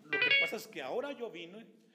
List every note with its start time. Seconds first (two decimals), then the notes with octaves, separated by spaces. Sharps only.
0.13 G4
0.22 B4
0.31 C#5